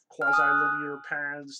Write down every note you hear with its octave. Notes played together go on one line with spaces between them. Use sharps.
F6
G#5
D#6
F#6